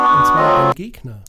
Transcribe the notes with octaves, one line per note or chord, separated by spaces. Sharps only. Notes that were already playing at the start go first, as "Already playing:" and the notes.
Already playing: B3 D4 F#4
F#3 A3 C4 F4 D#5